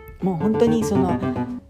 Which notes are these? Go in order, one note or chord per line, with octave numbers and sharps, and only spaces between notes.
D3
D3
D#3
D3
C3
B2
C3
B2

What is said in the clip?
もう本当にその